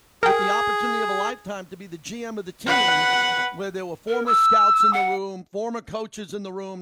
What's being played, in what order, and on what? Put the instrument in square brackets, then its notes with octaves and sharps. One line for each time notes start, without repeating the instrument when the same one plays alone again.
[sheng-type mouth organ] G#4 [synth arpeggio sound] A#4 G5
[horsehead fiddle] B4 F#5
[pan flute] A#4
E6
F#5